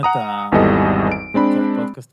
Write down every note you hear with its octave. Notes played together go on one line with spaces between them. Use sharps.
F#5 A#5 D#6
G#1 E2 E3 G3 A4 D#5
D7
G#3 C4 D4 B5